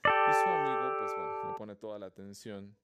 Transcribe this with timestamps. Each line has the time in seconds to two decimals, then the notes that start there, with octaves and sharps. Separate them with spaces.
0.05 G4 A4 D5